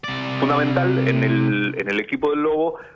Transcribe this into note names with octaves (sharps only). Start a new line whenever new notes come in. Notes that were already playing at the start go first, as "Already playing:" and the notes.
C3 D5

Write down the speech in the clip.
fundamental en el, en el equipo del Lobo,